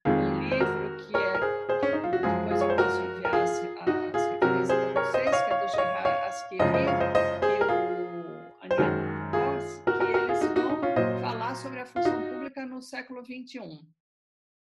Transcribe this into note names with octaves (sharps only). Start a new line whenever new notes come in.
F2 D#3 G#3 F4 G#4
C5
F#4 A#4
A#4 C#5
A#4
G#4 C5
G#4 C5
C#4
D#4
F4
F#4
F#2 F3 G#3 F4 G#4
F4 G#4
C#5
C5
F#4 A#4
A#4
F4 G#4
D#4 F#4
F4 G#4
C3 F#3 F#4 A#4
G#4 C5
A#4 C#5
C5 D#5
D#5
C#5 F5
C#5 F5
D#5
C#5 F5
C#5 F5
F#2 C#3 F3 G#3 C5 D#5
C5 D#5
C#5 F5
C5 D#5
C5 D#5
G#4 C5
A#4
F4 G#4
C5
F#2 D#3 G#3 F#4 A#4
F4 G#4
F#4 A#4
F#4 A#4
F#4 A#4
F4 G#4
D#4 F#4
D#4 F#4
D#4
C#4 F4
A#2 F#3 C5 D#5
F4
D#4 F#4